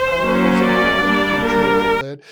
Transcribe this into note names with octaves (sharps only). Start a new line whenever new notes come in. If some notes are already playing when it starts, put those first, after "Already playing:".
Already playing: C5
F#3 A#3 C#4
D5
G3 A#3 D4
A#4